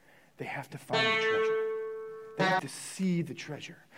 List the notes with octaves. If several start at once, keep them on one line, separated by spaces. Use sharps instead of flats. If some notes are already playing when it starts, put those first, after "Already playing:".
A3
F#3